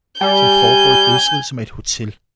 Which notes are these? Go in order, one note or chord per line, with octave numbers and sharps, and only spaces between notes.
G3 G#5 G6